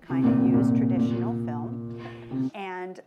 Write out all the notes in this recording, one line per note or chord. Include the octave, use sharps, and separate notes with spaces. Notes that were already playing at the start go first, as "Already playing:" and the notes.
C3
A#2
C3
A#2
A#2
C3